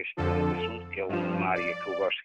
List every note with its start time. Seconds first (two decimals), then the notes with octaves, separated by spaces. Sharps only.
0.17 F2 D3 F3 A4
1.09 G2 F3
1.55 D5